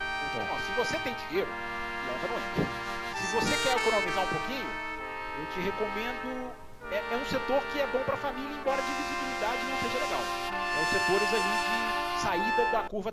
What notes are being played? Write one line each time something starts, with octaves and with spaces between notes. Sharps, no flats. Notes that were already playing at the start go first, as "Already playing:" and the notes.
Already playing: A3 D#4 G4 G5
G5
G3 A#3 F4
A3 D#4 G4 A5
A#4
A4
G4
A4
C4 D#4 G4 A4
A3 D4 G4 A#4
G3 C4 F4 C5
G3 D4 F4 A5
G3 C4 F4 A5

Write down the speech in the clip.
Então, se você tem dinheiro, leva no M. Se você quer economizar um pouquinho, eu te recomendo. É, é um setor que é bom para a família, embora de visibilidade não seja legal. É os setores ali de saída da curva